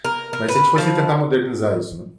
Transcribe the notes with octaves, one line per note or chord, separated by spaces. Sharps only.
A#4
A#4
B4
F3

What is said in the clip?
Mas se a gente fosse tentar modernizar isso, né?